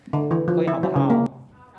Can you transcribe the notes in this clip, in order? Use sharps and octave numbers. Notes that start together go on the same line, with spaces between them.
D3
E3
F3
E4
F#3
C#3
A#3